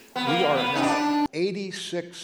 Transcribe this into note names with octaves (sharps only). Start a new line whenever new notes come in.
B3
A#3
A#3
B3
D#4
D4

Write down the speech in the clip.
We are now 86%